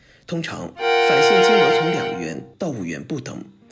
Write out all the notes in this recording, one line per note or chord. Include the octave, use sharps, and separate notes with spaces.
F4 A#4 F#5 G5